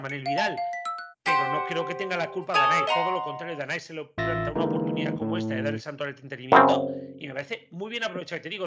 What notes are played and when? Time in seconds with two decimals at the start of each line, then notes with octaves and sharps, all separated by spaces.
0.09 C#7
0.26 F5
0.38 A5
0.58 F5
0.73 B6
0.85 E6
0.98 F#6
1.26 G4 C5 F#5
2.54 A4 C#5 G#5 D#6
2.87 D#5 F#5 A#5 C6
4.18 A1 F4 E5 E6 A6 A#6
4.55 D3 E3 G#3 A#3 D#4
5.21 A2
6.52 F#2 C#3 C4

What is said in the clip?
Manel Vidal. Pero no creo que tenga la culpa Danae. Todo lo contrario, Danae se le planta una oportunidad como esta de dar el santo al entretenimiento y me parece muy bien aprovechado. Y te digo,